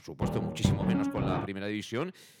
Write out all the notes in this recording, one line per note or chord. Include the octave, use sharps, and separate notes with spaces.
D#1 G3
F#2 D3 G3
D1 F#3
C#4
D#1 C2
C#2 A2 D3